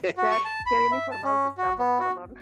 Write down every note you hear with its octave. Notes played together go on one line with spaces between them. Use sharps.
F#4
C#6
A5
B5
E5
A5
C#4
F#4
B3
F#4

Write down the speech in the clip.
qué bien informados estamos, perdón.